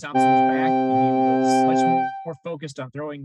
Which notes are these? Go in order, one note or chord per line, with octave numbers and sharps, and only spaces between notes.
C3 G5